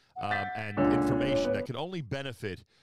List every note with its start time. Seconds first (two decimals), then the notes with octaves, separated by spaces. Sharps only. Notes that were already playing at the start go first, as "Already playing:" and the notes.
0.16 F#5
0.31 G6 A6 B6
0.77 C#2 A#2 D3 C#5
1.44 B3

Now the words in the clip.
um, and information that can only benefit